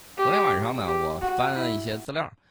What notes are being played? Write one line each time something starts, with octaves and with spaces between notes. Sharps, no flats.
G4
G4
F#4
E4